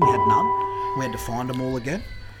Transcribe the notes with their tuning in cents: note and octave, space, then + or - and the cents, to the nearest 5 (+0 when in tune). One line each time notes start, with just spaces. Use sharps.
G4 -10 B5 +0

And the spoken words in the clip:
We had none. We had to find them all again.